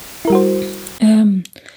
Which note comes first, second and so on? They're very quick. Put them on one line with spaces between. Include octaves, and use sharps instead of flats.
E4 A#4 G3 F#4 C5